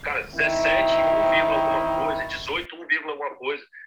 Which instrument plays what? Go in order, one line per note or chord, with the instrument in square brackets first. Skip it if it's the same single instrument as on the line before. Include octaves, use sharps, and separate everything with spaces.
[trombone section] D#3 C4 E4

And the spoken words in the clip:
Cara, 17, 1, alguma coisa, 18, 1, alguma coisa,